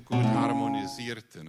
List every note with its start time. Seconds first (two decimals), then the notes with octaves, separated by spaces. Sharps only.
0.12 B2
0.23 A2
0.34 C#3